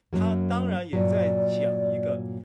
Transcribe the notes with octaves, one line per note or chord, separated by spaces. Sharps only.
F#2 F#3 A#3
G2 A#2 F#3 D5